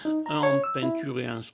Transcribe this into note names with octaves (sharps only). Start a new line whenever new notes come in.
D#4
A#5
C#5
E6
E4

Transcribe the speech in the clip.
un en peinture et,